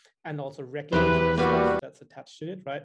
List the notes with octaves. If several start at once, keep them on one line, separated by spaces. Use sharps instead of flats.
E2 E4 G4 B4 C5
G3 A#3 F#4 B4